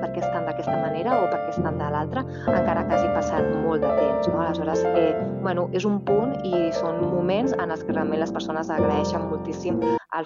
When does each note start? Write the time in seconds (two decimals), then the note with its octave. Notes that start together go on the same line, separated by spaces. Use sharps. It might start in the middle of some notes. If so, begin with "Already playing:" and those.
Already playing: C2 C3 F3 A#3 C5 E5
0.21 D5 F5
0.67 G2 D3 A3 C4 E5 G5
1.11 D5 F5
1.57 F1 F2 D3
2.46 E1 D2 D3 G3 A#3 C5 E5
2.92 D5 F5
3.36 D2 D3 A3 C4 A4 C5
3.82 D5
3.89 E5
3.97 A#4 D5
4.27 F2 E3 A#3
4.72 A4 C5
4.85 F5
4.94 C5 E5
5.18 F2 C3 G3 A#3
6.07 D2 D3 G3 D5 F5
6.52 C5 E5
6.75 A#4 D5
6.98 G1 F2 D3 G3
7.42 A4 C5
7.88 A#1 A2 G3 C4
8.78 F1 F2 C3 G3 C4 A#4 D5
9.69 A#1 A2 F3 A#3
9.82 A#4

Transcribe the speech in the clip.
per què estan d'aquesta manera o per què estan de l'altra, encara que hagi passat molt de temps. No? Aleshores, eh, bueno, és un punt i són moments en els que realment les persones agraeixen moltíssim el